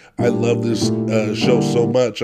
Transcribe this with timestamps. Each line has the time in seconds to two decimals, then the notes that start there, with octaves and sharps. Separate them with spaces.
0.19 A#2 G3 D4 G4
0.80 A#2 A3 E4 G4
1.41 D3 G3 A#3 E4 G4